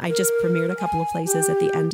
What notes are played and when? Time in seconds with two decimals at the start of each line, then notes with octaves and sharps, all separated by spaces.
0.07 A#4
0.78 G#5
1.25 G4